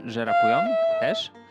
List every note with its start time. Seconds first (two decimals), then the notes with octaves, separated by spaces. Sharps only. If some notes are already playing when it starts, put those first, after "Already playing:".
0.28 F5
0.68 E5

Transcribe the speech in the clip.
że rapują też,